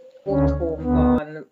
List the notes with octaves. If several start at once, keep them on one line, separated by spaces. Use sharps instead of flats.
D2 D3 C#4
D2 D3 B3